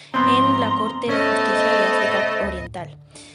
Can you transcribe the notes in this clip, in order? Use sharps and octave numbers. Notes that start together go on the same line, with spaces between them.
G#2 F3 B3 C4 A#5 C6
A3 B3 C#4 C5 D#5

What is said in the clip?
en la Corte de Justicia de África Oriental.